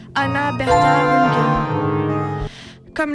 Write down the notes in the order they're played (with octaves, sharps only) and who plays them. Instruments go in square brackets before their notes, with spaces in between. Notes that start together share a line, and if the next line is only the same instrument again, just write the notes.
[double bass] F2 A#2 [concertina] A#5 D#6
[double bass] D3 [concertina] C4 F4 G5 [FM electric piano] B4 A5 [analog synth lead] F5
[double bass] D3 [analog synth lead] D#3
[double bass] G#2 D3
[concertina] G#4 D#5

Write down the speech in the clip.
Anna Bertha Röntgen. Comme